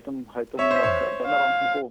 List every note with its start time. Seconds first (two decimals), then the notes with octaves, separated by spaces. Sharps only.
0.59 C#5 E5
0.71 C5
0.83 C#5
1.27 F5